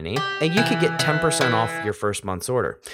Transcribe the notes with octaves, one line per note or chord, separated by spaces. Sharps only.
G4
E3
E3
E3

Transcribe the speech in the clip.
name. And you could get 10% off your first month's order.